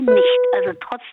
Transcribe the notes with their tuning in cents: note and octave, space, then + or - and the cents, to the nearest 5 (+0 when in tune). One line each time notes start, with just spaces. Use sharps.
B4 +10